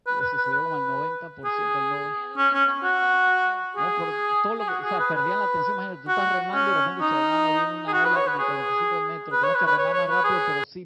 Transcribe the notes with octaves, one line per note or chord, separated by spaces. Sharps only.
B4
B4
B4
B4
G#4
C#4
C#4
F#4
G#4
G#4
F#4
G#4
B4
B4
F#4
C#4
D#4
G#4
F#4
B4
C#5
B4
G#4
B4
C#5
B4
B4
C#5
C#5
B4
G#4